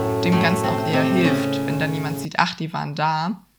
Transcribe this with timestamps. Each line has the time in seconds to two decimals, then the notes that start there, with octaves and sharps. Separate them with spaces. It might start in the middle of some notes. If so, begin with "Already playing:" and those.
Already playing: F#2 A2 F#3 A3
0.32 A2 A3
0.63 C3 C4
0.93 C3 C4
1.24 C#3 C#4